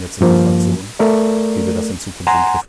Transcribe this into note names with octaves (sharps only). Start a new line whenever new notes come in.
G2 F3 A#3
A3 A#4 D5
F#5 G#5 A#5 C6